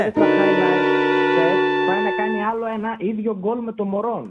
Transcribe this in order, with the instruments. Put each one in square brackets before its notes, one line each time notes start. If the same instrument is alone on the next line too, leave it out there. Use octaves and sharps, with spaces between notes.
[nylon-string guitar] D3 D4 D#4 [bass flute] F#4 [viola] A#4 B4 [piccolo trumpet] A5